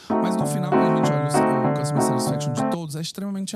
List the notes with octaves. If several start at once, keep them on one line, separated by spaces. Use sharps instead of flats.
A3 C4 D#4 F#4
D3
A3 C4 D#4 F#4
D3
A3 C4 D#4 F#4
D3
A3 C4 D#4 F#4
D3
A3 C4